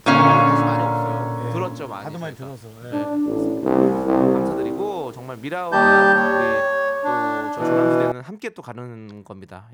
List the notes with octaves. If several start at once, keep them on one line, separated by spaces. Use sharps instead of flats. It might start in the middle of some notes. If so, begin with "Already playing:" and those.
A#2 D3 C#4 F5
D4
A1
C2
C2
D#2 G3 G4 A5 G6
C#5
D4
B2 E3